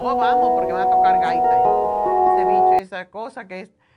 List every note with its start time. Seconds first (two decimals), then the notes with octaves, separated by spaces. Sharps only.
0.01 B3
0.21 A#4
0.42 E4
0.62 F#3
0.83 F#3
1.03 A#4
1.24 B3
1.44 A#4
1.65 G#3
1.85 G#3
2.05 F#4
2.26 F#4
2.46 G#3